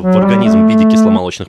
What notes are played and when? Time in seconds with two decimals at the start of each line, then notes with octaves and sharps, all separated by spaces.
0.02 F#3
0.24 G3
0.45 A3